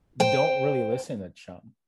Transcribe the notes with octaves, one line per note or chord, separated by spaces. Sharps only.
C5 G5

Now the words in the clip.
don't really listen to Chum.